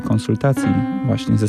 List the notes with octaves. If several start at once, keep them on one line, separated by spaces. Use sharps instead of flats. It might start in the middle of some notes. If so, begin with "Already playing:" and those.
Already playing: B3
C#4
C4